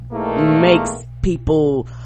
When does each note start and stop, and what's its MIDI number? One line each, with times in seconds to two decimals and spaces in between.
0.12 0.94 40
0.12 0.94 51
0.12 0.94 57
0.12 0.94 58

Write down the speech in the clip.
makes people